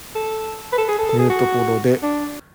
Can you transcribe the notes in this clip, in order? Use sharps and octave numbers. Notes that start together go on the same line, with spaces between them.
A4
B4
A4
G#4
A4
A4
G#4
F#4
D4